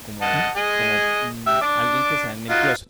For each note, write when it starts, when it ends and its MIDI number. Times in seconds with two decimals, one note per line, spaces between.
0.22 0.49 75
0.22 0.49 78
0.22 0.49 81
0.56 1.25 68
0.56 1.25 75
1.47 1.57 67
1.47 1.57 76
1.61 2.28 62
1.61 2.28 86
2.50 2.72 63
2.50 2.72 65
2.50 2.72 66